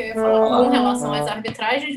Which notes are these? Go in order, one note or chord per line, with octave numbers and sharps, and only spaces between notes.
A3
B3
D3